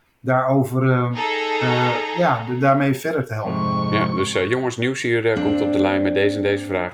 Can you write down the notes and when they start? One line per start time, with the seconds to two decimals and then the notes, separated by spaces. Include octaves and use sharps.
1.13 D#4 G#4 A4 A#5
3.44 F2 G#2 C3 C#6
5.36 A#3 C4 D4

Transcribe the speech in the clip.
daarover uh, ja, de, daarmee verder te helpen. Ja, dus jongens, nieuws hier komt op de lijn met deze en deze vraag.